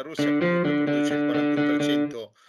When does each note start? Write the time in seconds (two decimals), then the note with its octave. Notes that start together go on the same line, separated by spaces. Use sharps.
0.19 D3
0.42 F3
0.65 D3
0.87 D3
1.11 D3
1.34 D3
1.57 D3
1.80 D3